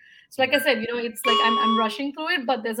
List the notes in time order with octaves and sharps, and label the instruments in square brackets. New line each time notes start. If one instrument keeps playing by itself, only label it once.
[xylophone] G6
[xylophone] G#4 D7 [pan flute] C#6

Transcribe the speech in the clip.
So, like I said, you know, it's like I'm, I'm rushing through it, but there's